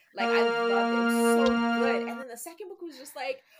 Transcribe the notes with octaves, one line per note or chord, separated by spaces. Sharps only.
A#3 F6